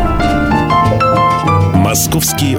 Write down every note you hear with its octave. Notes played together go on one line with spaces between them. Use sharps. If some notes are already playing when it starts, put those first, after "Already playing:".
Already playing: G#1 G#2
G#2
D#2 G#5
F5
D#2
C5
D#3 F5
D#3 G#5
D#2 F5
D#3